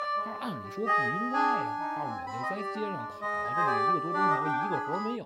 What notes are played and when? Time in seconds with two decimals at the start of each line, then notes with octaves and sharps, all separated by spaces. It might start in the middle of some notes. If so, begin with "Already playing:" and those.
Already playing: D5
0.16 G#3
0.39 G#3
0.63 G4
0.86 G#4 D#5
1.09 G#4
1.33 D4 G#5
1.57 D4
1.80 D#4
2.04 C4
2.27 C4 B5
2.42 D#5
2.51 G4
2.58 D5
2.74 D4
2.97 G#3
3.20 G#3 D#5
3.44 G#4
3.57 C5
3.67 G4 D5
3.91 G4
4.13 D4 D5
4.30 D#5
4.38 D4
4.45 G5
4.57 G5
4.60 G#4 G#5
4.72 G#5
4.76 B5
4.84 G#4
4.92 B5